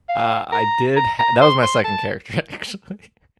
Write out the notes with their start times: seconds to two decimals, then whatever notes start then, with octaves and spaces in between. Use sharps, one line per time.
0.09 F5
0.52 A#5
0.96 A#5
1.19 A#5
1.41 C6
1.63 C6
1.85 A5